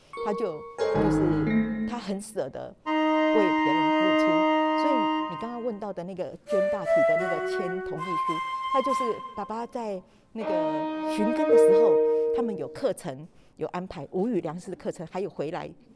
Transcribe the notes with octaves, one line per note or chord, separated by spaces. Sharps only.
A#4 C#6
A4 A#4 C5 C#5 D#5 G#5
G#1 C#2 D#3 G#5
A3 C5 A#6
D#4 D#5 A#5 C6
D5
E5
F#4
C6
C6
C6
D#4
A#4